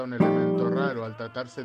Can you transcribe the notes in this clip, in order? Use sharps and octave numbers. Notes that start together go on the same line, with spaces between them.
F3 G3 A3 D#4 G4